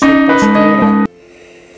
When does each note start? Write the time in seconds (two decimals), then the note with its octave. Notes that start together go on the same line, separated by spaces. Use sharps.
0.02 C#4 D#4
0.29 B4
0.42 G#3
0.55 D#5
0.82 G#3